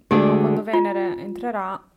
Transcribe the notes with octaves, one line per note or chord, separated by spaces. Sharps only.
D2 D3 G#3 D4 G4 G#4
F4